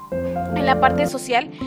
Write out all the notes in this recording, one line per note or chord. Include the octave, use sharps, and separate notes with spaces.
F2 C5
F5
F3 A3
D5
F2 F5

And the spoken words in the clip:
en la parte social